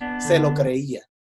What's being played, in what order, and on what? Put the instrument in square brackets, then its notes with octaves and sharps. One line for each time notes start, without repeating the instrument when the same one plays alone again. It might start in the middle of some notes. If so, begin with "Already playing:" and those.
Already playing: [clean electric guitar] B3 D4
[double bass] D3